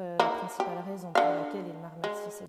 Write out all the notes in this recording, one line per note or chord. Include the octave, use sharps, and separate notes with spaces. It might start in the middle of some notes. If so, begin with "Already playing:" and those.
A#3 D#4 E4
G4
D3 F5
G#3